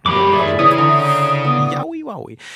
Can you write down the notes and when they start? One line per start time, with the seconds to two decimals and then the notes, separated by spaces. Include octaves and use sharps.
0.06 F#2 A#3 G4 B5 D6
0.32 G#4 D5 E5 A5
0.59 C#3 E3 C#4 E4 D#6
0.78 D3 A#5
1.45 B3 D5